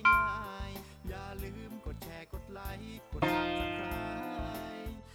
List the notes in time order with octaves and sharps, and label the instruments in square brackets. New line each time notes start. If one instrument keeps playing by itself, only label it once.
[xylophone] C6 F6 D7
[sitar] F3 D#4 F4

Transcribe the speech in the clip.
ง่าย อย่าลืมกดแชร์กดไลค์กด Subscribe